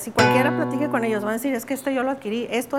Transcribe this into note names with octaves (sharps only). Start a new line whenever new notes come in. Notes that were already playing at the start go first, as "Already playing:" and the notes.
B2 B4